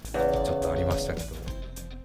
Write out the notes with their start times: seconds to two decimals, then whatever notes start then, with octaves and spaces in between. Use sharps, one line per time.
0.14 E2 C#3